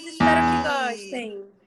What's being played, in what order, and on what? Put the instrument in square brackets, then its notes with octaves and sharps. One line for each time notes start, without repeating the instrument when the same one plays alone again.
[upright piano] E2